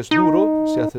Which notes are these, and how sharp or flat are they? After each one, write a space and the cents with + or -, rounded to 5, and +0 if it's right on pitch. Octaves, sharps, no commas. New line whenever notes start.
D#4 +0